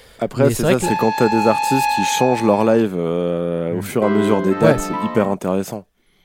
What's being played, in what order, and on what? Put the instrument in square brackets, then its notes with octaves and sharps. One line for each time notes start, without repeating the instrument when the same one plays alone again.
[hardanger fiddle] G#5 A5
[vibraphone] G3 D4 [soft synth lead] G4 [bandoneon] B4 E5 B5 [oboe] C5
[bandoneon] F3 D#5 [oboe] A4
[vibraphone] A#3 C6 [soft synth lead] B5